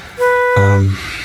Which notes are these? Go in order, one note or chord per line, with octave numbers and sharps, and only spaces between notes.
B4